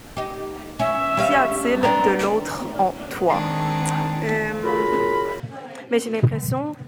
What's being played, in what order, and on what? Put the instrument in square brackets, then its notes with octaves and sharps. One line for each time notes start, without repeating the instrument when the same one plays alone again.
[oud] D#4 G4
[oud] C#4 [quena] E5
[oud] G3 C#4 F5
[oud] B3 C4 D4 [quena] A#5
[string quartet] D#3 G#3 C4 D4 G#4
[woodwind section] C#3 F4 F#4 A#4 B5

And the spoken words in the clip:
Qu'y a-t-il de l'autre en toi? mais j'ai l'impression